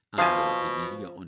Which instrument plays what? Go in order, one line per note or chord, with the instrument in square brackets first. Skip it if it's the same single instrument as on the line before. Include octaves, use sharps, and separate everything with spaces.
[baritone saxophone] B2 [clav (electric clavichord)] F3 [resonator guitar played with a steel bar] F5 G#5